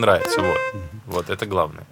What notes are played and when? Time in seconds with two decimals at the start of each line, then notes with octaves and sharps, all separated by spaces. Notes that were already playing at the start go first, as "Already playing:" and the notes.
0.20 C5
0.25 F4
0.31 A#4
0.37 D#4
0.42 C5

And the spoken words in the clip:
нравится. Вот. Вот это главное.